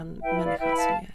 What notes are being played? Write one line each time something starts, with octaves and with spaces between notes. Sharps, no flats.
E4 B4 E5 G5
E5
D5 F5
E4 B4 E5 G5
B5
F5 A5